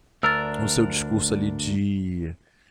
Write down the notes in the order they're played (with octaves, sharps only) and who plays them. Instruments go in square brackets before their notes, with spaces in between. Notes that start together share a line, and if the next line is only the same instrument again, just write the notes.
[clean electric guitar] D2 D4 A#4 [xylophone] E6 F6 A6